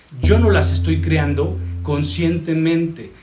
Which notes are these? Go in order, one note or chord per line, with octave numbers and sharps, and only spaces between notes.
E2
F2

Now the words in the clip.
yo no las estoy creando conscientemente.